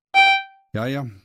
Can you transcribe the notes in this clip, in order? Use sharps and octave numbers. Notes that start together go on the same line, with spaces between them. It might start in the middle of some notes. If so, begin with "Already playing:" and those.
G5